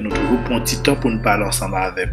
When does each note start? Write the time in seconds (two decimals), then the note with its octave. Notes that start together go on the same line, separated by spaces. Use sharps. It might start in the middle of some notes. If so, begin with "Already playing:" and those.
0.11 E1 B1 A#2 D3 G3 C#4 A4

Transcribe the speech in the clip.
nous toujours prendre un petit temps pour nous parler ensemble avec